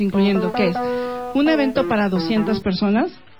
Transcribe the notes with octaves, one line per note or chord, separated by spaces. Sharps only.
G3
A3
B3
B3
B3
A3
F3
E3
E3
G3